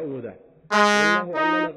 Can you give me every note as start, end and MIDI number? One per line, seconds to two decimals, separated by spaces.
0.72 1.19 56
1.35 1.65 63